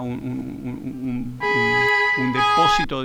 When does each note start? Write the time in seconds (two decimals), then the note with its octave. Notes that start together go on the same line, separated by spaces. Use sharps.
1.42 G#4 B5
2.36 G#4 G#5